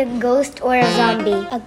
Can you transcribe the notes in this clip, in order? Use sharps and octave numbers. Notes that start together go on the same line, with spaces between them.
F3 B4
G#4
F4
D#4
F4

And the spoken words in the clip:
a ghost or a zombie? A